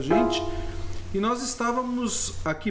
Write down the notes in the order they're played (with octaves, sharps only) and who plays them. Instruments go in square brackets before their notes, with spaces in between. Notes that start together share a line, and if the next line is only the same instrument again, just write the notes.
[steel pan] E4 F4 G#4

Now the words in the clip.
gente. E nós estávamos aqui